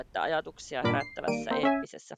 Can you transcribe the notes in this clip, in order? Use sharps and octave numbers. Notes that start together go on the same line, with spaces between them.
G2 A#2 D4 A#4 B5 D6
C7
D#3 G3 A#3 D7 D#7
A#3 C4 C5
C#4 E5 G#5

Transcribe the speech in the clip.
että ajatuksia herättävässä eeppisessä